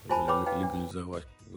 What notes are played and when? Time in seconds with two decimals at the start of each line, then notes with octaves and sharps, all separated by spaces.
0.09 E4 F4 C5 G#5 A5 B5
0.28 B4 C#5 G5 B5 D6
0.46 D#4 B4 F5 G5
0.63 D4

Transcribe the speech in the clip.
там, легализовать